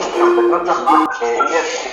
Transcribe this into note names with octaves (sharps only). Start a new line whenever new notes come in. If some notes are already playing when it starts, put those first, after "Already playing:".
F4
D#4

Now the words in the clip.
скажем так, национальные.